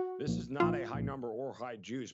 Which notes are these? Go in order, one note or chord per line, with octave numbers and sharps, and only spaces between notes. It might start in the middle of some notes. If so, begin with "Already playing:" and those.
Already playing: F#4
C2 A#2 F3 A#3 D#4
C2 A#2 F3 A#3 D#4 F4
C2 A#2 F3 A#3 D#4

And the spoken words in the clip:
this is not a high number or high juice.